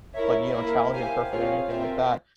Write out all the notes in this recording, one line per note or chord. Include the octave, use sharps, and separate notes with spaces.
E4 A#4 C#5 E5
A#3 E4 A#4 E5
G4 C5 F5 G#5
C4 F4 G#4 C#5 F5
C4 F4 A#4 E5 G5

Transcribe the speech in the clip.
like you know challenging Kerfoot or anything like that.